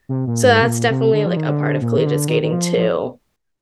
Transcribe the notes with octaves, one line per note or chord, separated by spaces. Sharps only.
C3
A#2
G#2
C3
A#2
C3
D3
F3
D#3
D3
A#2
D#3
D3
D#3
D#3
F3
F3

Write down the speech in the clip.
So that's definitely like a part of collegiate skating too.